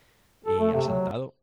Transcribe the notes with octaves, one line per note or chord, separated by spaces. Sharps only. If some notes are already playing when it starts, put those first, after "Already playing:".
A4
A3
C3
F#3